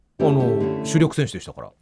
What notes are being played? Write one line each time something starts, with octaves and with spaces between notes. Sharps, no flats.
D3 A3 C#4 E4 G4
G4
D3 A3 C#4 E4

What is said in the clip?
あの主力選手でしたから。